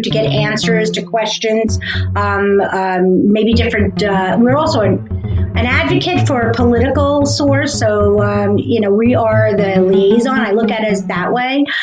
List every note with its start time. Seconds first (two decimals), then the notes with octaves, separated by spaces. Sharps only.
0.11 D3
0.26 C#3
0.37 D3
0.63 F3
1.68 F#2
1.95 F#2
3.53 F2
3.79 F#2
3.97 F3
4.14 F#3
4.32 F3
4.49 B2
4.67 G#2
4.84 A2
5.11 F#2
5.24 G#2
5.31 F2
5.37 F#2
5.55 F2
5.72 F#2
5.90 C#3
6.16 A2
6.42 G#2
6.60 F#2
6.77 F#2
6.95 F#2
7.21 G#2
7.48 A2
7.74 G#2
8.00 F#2
8.18 A2
8.35 G#2
9.06 G#2
9.32 A2
9.58 F3
9.76 F#3
9.93 G#3
10.11 A3
10.37 A3
10.63 G#3
10.90 F#3
11.16 F3